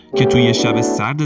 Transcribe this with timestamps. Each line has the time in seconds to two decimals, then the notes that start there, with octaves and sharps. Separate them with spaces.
0.13 C#3 A3 B3 C#4 G4
0.54 A3 B3 C#4 D4 E4 F#4